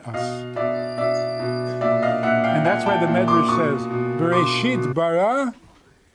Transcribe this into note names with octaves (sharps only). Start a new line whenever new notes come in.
B2 D#5 F5
B2 D5 E5
B2 D5 E5
B2
A#2 D5 E5
D#5 F5
A#2 E5 F#5
F5 G5
A#2 F#5 G#5
G5 A5
A#2
C6 D6
B2 C#6 D#6
B2
B2 C6 D6
B2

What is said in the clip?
us. And that's why the Medrash says, Bereshit bara.